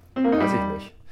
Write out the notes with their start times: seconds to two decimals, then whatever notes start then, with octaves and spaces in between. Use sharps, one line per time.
0.16 C4
0.24 A#3
0.32 D#4
0.40 G3